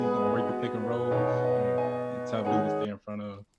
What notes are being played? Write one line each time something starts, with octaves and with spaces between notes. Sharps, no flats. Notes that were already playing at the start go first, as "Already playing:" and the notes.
Already playing: G#3 B3 G#4 F#5 B5
F#5 B5
D#5 G#5
F#5 B5
F#4 B4
F#4 B4
B4
B2 B3 D#4 G#4 C#5
C#5 F#5
B4 D#5
D#5 G#5
D#3 G#3 D#4 G#4 C#5 F#5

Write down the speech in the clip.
He gonna work the pick and roll. Mm. It's tough dude to stay in front of.